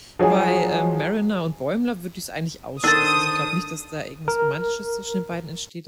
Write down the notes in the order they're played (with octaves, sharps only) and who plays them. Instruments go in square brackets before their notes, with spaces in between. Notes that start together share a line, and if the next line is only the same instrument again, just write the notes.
[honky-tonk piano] F3 F#3 G#3 G#4
[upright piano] D#3 A4 [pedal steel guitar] D4 C5 [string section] D#6 [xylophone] E6 A6
[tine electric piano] A#4